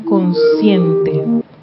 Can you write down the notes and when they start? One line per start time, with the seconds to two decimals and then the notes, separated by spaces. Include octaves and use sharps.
0.04 E4
0.21 D4
0.34 A#4
0.50 D#4
0.71 G4
1.02 D#3
1.24 A#3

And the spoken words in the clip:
consciente.